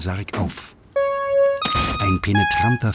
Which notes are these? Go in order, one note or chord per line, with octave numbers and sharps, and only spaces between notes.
C#5
D#6
G#5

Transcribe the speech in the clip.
Sarg auf. Ein penetranter